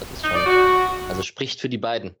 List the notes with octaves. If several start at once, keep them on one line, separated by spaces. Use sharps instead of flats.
D#4
D5
F#4